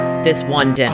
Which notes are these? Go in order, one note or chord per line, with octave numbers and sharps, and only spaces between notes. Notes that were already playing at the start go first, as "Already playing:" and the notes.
Already playing: C3 F3 D#5
C3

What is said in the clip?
this one dinner.